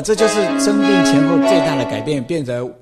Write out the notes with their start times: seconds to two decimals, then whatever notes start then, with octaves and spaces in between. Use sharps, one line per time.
0.16 D#4 G#4 C5 E5
0.47 C#4
0.79 G#4 C#5 E5 G#5
1.41 D4 F#4 B4 E5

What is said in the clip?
这就是生病前后最大的改变，变得。